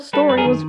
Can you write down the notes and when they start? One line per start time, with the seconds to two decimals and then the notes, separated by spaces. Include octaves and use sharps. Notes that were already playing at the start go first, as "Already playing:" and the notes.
0.13 G3 A4 B4
0.29 F#2 B4
0.38 G#4 A#4
0.45 D#3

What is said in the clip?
story was